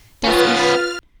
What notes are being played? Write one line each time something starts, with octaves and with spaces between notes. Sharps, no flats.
B3 C#4 F4 B4 A6
F6